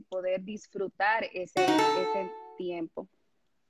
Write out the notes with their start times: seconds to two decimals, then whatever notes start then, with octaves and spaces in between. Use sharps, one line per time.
1.57 F#4
1.68 D#4
1.78 A4